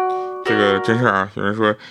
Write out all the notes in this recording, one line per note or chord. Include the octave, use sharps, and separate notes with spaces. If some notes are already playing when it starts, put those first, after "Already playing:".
Already playing: F#4 D5
F#4 A#4 D5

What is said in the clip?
这个真事儿啊，有人说